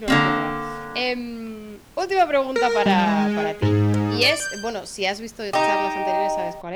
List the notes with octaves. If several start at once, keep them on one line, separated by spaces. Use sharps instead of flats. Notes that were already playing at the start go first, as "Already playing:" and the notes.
D3 A#3 C4
A#4
G3
G#3
G#2
G#2
D5
G6
D#4 G4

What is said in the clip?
no la encontraba. Em, última pregunta para, para ti. Y es, bueno, si has visto charlas anteriores sabes cuál